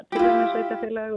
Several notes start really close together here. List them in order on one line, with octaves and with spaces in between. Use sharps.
G4 E4 F4